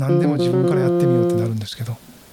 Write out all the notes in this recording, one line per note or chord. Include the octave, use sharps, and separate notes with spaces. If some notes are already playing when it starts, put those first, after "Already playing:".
F3
D3
F3
F#3
F3
F#3
F3